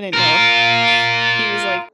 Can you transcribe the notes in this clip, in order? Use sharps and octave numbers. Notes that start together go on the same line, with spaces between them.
F4 A#4